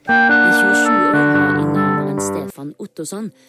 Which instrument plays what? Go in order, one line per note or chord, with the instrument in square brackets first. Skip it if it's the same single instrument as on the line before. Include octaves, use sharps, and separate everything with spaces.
[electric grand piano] A#3 [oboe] G5
[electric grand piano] D4 [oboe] F#5
[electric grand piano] A#3
[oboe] F#5
[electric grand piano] D4
[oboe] A4
[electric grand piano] D4
[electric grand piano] D3 [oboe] F#4
[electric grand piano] G2 [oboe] F#4
[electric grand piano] D3
[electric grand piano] G3 [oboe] A4
[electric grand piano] G3
G2